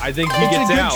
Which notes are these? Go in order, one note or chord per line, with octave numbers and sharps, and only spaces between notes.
D5 G5 C6 D#6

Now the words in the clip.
I think he it's gets out. It's a good out.